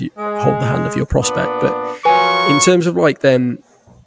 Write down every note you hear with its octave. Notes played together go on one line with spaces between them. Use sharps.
G#3
A#2 B3 D4
F3 F#3 A#4 B4 G#5 C#6